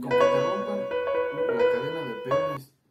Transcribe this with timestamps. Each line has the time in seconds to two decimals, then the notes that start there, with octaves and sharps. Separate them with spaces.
0.11 B4
0.21 C#5
0.91 B4
1.07 C#5
1.15 B4
1.38 B4
1.49 A#4
1.59 B4
2.31 C#5